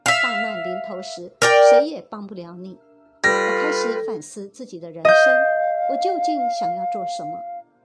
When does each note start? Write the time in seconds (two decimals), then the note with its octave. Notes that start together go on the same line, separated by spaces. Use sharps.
0.06 E5 F5
1.42 A#4 D5 G5
3.24 G3 F4 A4 B4 B5 A#6
5.05 D#5 F5 G6